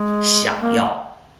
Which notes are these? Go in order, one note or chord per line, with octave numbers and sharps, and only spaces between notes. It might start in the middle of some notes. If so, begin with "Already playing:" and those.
Already playing: G#3
A#3